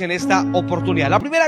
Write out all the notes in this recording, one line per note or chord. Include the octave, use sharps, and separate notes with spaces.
A2 C#4
A2 C#4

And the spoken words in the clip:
en esta oportunidad. La primera